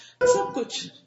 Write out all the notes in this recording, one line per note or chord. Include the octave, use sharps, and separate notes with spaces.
B4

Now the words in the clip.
سب کچھ،